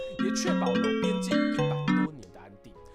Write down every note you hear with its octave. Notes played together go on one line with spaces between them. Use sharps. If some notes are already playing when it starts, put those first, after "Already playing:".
Already playing: C5
A3 C4
F#3 C4 C5
B4
A3 C4
A4
F#3 B4
A3 C4 D4 D5
D3 B4
F#3 B3 D4